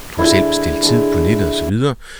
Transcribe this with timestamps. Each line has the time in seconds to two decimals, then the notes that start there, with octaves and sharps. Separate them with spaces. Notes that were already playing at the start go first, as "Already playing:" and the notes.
0.18 D3 G#3 D4 E4
0.83 D3 G#3 D4